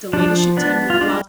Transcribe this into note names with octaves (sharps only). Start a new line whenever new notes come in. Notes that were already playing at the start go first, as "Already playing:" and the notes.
F3 D4
B3 D4
F4
G#3 D4